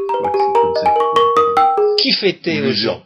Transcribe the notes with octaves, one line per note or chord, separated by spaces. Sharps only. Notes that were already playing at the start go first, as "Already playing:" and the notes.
Already playing: G4
A#5
B4
G#5
G4
G#5
A#4 A#5
D#5
G#5
A#4 C#6
A#4 C#6
A#4 D#6
G5 E6
G#4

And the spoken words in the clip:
Je crois que c'est comme ça en parler. Qui fêtait